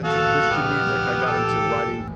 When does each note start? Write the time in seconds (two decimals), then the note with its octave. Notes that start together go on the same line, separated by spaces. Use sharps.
0.04 F#4 A4 F5
0.50 B3 G4 F6
1.26 G4 A4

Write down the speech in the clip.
into Christian music. I got into writing